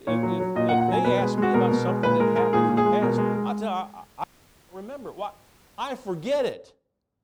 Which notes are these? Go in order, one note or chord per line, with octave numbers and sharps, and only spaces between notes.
A#2 C#5
F#3
F#3
A#2 D#5
F#5
A#2
F#5
F#3 G#5
B2 B4
B4
G#3
G#3 F#4
B2 A#4
B2
G#3
A#2 B4
G#3 A#4
G#3 A#4
A#2 G#4
A#2
G#4
G#3
B2 A#4
G#3
G#3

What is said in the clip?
if, if they ask me about something that happened in the past, I'll tell I, I don't remember. Why? I forget it.